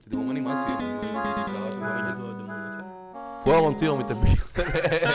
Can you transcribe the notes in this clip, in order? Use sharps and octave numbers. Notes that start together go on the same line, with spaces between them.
G#3 C4
C#4 F4 G#4
C4
G#3 B3
A3
C#4 F4 G#4
G#3
G#3
G3 B3
E4 G#4 B4
B3
E4 G#4 B4
F#3
A#3 C#4
F#3 G#3
A#3 C#4
F#3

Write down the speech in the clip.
Si tipo un animal, sí, un animal. Me he escuchado eso, El un mejor animal. youtuber del mundo, serio. Fuego contigo, Mr. B.